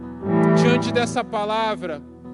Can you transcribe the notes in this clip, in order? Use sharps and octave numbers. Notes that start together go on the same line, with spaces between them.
A2 E3 G3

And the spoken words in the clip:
diante dessa palavra,